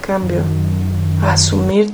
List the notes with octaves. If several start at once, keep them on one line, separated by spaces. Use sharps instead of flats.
F#2 D#3